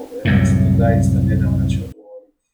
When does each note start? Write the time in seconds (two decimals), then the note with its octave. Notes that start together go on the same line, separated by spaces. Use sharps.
0.25 C2 F#2 A2